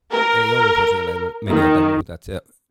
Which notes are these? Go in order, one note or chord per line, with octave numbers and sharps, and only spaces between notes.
A#4
D#3